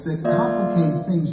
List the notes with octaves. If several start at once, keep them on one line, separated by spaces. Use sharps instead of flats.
A#3 F4 D5 E5